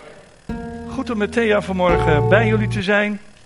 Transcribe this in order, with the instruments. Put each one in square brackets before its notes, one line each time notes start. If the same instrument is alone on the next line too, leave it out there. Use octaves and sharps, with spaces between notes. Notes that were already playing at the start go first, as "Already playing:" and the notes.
[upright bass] E2 [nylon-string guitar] A#3
[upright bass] A#1 G#3 [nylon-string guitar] F#4 A4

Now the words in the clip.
Goed om met Thea vanmorgen bij jullie te zijn.